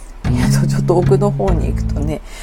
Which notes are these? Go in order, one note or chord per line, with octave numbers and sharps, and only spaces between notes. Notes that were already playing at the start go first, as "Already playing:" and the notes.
D1 B2
C#3 G#3
C#3 C4
A1 D2